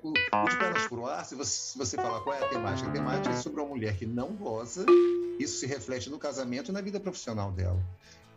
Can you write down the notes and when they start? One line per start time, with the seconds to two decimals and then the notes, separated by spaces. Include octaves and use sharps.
0.16 B4
0.33 G#2
0.47 B3
0.60 A3
0.75 A3
1.98 F#4
2.09 C6
2.27 A#5
2.42 C#5
2.55 F4
2.67 C3
2.85 D2
2.99 D2
3.12 G3
3.26 B2
4.88 F4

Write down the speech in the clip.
O, o de pernas pro ar, se você, se você falar qual é a temática, a temática é sobre uma mulher que não goza, isso se reflete no casamento e na vida profissional dela.